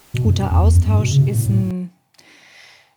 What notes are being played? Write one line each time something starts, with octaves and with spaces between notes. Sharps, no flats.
B2
F#2
E2
E2
F#2
G2
B2
C#3
B2
A2
A2